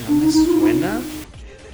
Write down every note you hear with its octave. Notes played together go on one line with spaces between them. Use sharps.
D4
D#4
D#4
F4
D#4